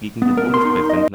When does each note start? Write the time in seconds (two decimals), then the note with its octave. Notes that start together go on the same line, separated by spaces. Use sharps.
0.22 B3
0.37 A#4
0.54 C6
0.65 D#4
0.90 D#5